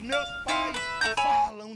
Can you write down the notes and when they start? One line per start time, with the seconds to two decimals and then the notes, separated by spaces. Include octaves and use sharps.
0.12 F5
0.48 D#4 E4 F5 C6
0.74 B4 E5
1.01 A3 F#4 A#5 G6
1.17 C#5 G#5 B5 E6